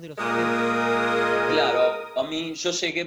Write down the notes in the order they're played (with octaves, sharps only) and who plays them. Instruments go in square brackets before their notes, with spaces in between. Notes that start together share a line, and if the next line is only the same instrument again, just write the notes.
[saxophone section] A#2 G#3 [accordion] A#4 D#6